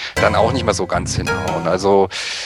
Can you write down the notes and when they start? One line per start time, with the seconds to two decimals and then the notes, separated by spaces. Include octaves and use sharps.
0.16 F2 G#2 D#3 E4 C5 F#5
0.95 D2 G#2 C3
1.27 E1 G2 A#4 G#5
1.48 E3 F#3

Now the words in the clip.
dann auch nicht mehr so ganz hinhauen. Also